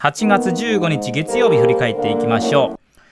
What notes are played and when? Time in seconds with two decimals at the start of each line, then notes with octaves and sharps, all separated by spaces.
0.19 D#3 A#3 B3
0.65 G#2
1.28 G3 A#3 G4 A4 A#4 C5
1.95 D3 A#3
2.36 F#2 A2